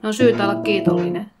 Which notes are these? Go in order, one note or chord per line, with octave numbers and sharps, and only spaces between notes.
A#2
E4
E4
F3